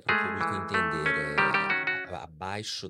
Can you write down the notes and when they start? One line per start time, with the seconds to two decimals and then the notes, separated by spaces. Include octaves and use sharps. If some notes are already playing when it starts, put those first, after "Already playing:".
0.09 G#3 A3 G#4
0.41 E3
0.74 A3
1.06 C#4
1.38 D#3 G3 G4
1.54 G3 G4
1.70 C#4 F#4
1.87 F#4